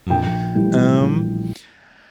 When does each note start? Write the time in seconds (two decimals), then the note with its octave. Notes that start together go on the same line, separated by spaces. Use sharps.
0.10 A#1 G5
0.55 A2 E3 G3
1.00 A#1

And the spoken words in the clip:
Mhm. Ähm,